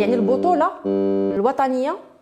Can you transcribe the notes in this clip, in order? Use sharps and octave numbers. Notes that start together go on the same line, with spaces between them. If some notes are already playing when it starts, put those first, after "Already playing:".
Already playing: G2
G2